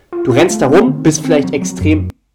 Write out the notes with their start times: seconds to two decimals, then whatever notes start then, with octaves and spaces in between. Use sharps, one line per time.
0.13 F4
0.32 F4
0.51 A3
0.69 C4
0.87 D#3
1.06 D#3
1.25 C4
1.44 F#3
1.62 F#3
1.81 F#2